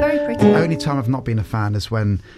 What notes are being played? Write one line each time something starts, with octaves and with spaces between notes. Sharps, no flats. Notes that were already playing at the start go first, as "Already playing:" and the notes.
Already playing: D4
B2 G#3 B3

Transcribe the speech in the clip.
very pretty. The only time I've not been a fan is when